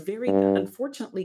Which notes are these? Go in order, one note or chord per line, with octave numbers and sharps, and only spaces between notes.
G2